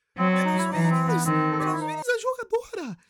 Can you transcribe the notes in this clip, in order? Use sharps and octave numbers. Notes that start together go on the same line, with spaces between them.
F#3 C4
C4
D#4
E4
E3 D#4
D#4
C4
B3
D#3 C4
A4
G4
F#4
E4
D#4